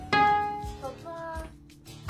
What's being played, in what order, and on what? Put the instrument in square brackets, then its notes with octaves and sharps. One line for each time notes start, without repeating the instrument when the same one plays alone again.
[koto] G#4